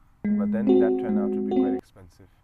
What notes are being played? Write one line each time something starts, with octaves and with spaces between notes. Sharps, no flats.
G#3
C4 F#4
G#3
C4 F#4